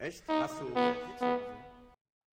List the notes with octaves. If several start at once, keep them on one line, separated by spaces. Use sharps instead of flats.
D#4
B3
B3